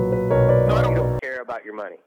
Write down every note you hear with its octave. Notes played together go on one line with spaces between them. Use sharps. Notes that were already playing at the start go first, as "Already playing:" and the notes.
Already playing: B1 A#2 F#3 B4
B4
B1 A#4 C#5
B4 D5
B1